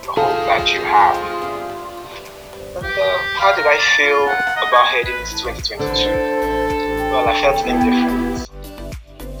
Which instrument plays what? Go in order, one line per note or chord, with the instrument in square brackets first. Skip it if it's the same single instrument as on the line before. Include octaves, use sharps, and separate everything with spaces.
[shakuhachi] F4 [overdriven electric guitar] G#4 C5 [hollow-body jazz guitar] A4 [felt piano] F5
[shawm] G4
F5
A#4
D5
F4
F#5
D#5
G#5
B4
[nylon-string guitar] D3 [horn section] A4 [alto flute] C5
[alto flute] G5
[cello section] B3 E4 G4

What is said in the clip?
the hope that you have. And uh, how did I feel about heading into 2022? Well, I felt indifferent.